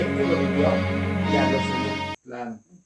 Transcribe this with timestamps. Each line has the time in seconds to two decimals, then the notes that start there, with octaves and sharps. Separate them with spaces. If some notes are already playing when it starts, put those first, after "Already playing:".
Already playing: F#2 C#3 G#3
0.21 C#4
0.56 C#4
1.25 D#4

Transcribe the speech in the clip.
él que lo vivió ya lo sanó. Claro.